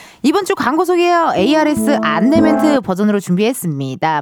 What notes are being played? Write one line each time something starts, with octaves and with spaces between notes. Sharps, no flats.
E4
A3
A3 C4 C#4 C5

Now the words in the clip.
이번 주 광고 소개요. ARS 안내 멘트 버전으로 준비했습니다.